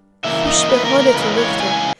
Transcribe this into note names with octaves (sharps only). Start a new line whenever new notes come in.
C#3 E3 A#3 E4 E5
D#5
B4
A#4
A#4
C#3 E3 G#3 C#4 E4 B4
C#5
G#5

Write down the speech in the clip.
خوش به حالتون دکتر.